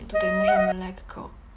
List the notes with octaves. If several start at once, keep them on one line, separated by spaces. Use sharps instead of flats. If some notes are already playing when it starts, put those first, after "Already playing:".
D#5
F#5
D#5